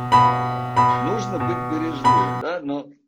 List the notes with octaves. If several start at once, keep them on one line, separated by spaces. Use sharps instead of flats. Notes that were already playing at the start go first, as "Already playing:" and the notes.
Already playing: B2
B2 B5
B2 B5
B2
B2 B5